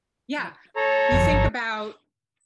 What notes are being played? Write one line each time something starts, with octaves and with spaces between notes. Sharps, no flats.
A4 C#5 A#5
G1 F#2 F3
G#1